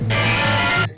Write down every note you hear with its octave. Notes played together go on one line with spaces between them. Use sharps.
F#2 D5
E3 G3
C#4 D4
B4 F5
F#4 F5